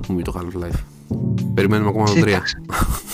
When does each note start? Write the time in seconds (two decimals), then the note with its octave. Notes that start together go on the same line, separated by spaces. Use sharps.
1.10 D#2 A2 C3 F#3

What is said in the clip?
πούμε για το Half-Life. Περιμένουμε ακόμα το 3. Εντάξει.